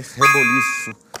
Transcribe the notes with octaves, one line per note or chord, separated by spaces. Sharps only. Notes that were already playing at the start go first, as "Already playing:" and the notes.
C#6 D#6 G#6 C7 D7 D#7